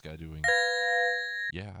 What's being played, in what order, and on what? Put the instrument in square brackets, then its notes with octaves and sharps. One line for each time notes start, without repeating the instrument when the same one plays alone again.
[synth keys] B4 F5 [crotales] G#6 A#6